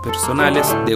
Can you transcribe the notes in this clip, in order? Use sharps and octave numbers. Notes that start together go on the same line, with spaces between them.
A4
A#3
F#3 G3 A3
G#3 B3 D4 A4
A2 A3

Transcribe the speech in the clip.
personales de